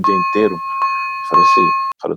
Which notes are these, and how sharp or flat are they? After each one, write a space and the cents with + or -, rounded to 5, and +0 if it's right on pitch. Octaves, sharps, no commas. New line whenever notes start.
C#6 -45
C#6 -45
C#6 -45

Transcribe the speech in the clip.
dia inteiro? Eu falei assim, falou,